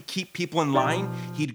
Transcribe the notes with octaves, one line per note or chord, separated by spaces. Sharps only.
B2 F3 D#4 G4 D5